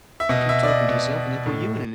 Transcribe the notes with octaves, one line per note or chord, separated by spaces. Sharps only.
E5
B2 D#5
E5
D5
D#5
B2
A2